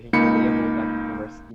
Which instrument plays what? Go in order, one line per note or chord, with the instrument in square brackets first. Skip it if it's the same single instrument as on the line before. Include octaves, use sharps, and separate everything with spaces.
[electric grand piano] C#2 A#3 D#4 B5 C#7